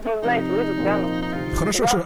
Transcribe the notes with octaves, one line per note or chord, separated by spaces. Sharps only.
C2 C3 F3 C4 D#4
A#2 F3 C4 F4 A#4
D#4
D2 C3 D#3 F4